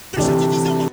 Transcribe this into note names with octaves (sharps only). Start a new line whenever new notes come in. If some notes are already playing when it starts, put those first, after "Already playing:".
C3 E3 A3 D4 G4